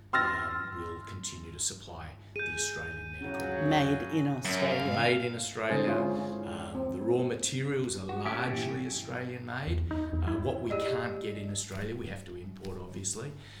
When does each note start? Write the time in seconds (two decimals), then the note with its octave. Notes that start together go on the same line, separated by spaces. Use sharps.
0.13 C6 E6 F6 A6 A#6
2.36 G#4 G6 D#7
3.21 C#3 F#3 C#4 E4
4.45 F#2
4.72 F5
5.69 D3 G#3 C4 G#4 C5
5.87 C#4 E4 F4
6.75 C4
8.09 F#4
8.26 C#4 G4 E5
8.49 A#2 E3
9.67 E2
9.91 D#4
10.13 E2
10.28 E4
10.70 G4 G#4 D5 D#5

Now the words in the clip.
um, will continue to supply the Australian medical. Made in Australia. Made in Australia. Um, the raw materials are largely Australian made. Uh, what we can't get in Australia, we have to import, obviously.